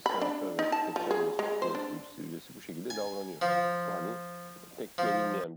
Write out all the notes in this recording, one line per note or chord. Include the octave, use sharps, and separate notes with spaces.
B5
D4
D#4
A5
F3
G#4
G#3
C5
D4
G#5
F3
F3